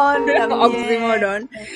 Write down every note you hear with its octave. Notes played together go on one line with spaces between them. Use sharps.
C#4 G#4 A#4 A#5
B3 F#4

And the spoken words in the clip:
Oxímoron.